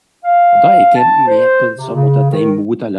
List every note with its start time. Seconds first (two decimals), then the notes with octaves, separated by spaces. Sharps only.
0.25 F5
0.96 A5
1.28 C5
1.78 C3
1.94 C#3
2.31 D#3